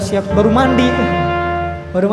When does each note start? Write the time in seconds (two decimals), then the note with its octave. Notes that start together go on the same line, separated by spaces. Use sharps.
0.30 E2 D3
0.64 F4